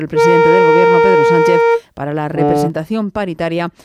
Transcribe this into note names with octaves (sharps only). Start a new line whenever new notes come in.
A#4
D3